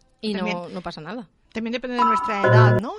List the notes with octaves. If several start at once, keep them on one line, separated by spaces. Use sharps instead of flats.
B5 E6
A#2 F#4 C5 D#5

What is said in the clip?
Y no, no pasa nada. También depende de nuestra edad, ¿no?